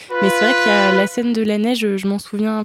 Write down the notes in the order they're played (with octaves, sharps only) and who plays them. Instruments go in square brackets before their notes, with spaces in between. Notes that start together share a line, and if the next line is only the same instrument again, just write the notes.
[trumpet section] F4 B4